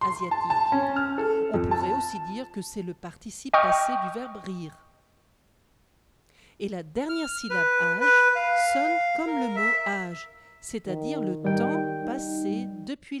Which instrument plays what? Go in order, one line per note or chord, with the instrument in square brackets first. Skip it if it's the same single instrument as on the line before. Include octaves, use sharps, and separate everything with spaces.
[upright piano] C6
A5
A5
C#4
F6
A4
F2
A5
[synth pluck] D#5 G5 C#6 D#6 F6 G6
[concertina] F6
B4
B4
F5
A#4
E5
[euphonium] D#3
[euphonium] D#3 [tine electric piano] G3 G5
[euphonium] D#4